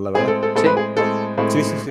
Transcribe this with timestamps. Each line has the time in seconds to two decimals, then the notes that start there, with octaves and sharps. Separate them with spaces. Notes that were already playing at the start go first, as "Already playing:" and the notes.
0.14 A2 G#3 C4 G#4
0.28 A4
0.43 A4
0.55 A2 G#3 C4 A4
0.66 B4
0.77 G#4
0.97 A2 G#3 C4 A4
1.38 A2 G#3 C4